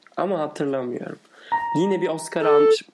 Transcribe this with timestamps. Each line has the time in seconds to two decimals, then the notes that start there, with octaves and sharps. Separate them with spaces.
1.52 A#5
2.40 A4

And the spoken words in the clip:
Ama hatırlamıyorum. Yine bir Oscar almış.